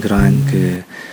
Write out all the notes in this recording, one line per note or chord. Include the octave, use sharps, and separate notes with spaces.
C#3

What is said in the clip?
그러한 그,